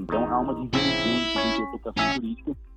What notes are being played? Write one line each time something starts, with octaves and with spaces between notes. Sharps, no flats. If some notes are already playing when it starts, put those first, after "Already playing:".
E2 D#4
A#1 C#3 C4 E4
C#4 C#5
A#1 C#4 E5 G#5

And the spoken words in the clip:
Então há uma divergência de interpretação jurídica,